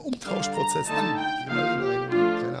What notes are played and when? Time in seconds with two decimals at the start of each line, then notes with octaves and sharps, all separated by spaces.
0.25 D3 G3 D4 F5
0.55 A#5
0.86 D3 A3 D#4 A5
1.18 G5
1.49 F3 A#3 D#4 F5
1.80 G4
2.10 F3 A3 D4 F4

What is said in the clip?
Umtauschprozess an. Geh mal in einen, keine